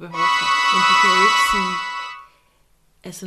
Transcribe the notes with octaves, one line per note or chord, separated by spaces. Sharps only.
B5 C#6 D#6 E6 F#6 B6